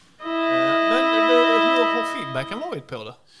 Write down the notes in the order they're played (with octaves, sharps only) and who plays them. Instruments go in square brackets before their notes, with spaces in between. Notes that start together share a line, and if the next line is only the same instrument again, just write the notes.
[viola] E4 D#5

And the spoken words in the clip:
Eh, men hur har feedbacken varit på det?